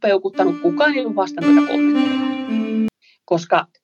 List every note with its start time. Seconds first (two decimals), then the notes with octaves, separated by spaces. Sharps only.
0.34 D4
1.42 D4
1.95 C4
2.48 A3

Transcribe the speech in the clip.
peukuttanut, kukaan ei ollut vastannut eikä kommentoinut. Koska